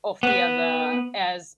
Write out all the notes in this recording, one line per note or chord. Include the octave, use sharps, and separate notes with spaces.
B3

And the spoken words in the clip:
of the other as